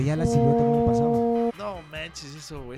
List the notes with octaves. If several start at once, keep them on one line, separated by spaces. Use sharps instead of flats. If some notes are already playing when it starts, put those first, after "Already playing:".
A#3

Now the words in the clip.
veía la silueta cómo pasaba. No manches, eso, güey.